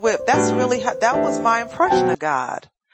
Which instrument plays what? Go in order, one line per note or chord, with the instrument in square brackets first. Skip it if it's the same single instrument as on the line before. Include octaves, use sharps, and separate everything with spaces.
[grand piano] D5
C5
[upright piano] A2 G3 D4 F#4 [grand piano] B4
[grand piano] C5
[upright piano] E3 A3 D4 G4 [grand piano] E5
[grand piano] A5
[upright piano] B2 F#3 C4 F#4 [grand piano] G5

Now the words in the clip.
whip. That's really how, that was my impression of God.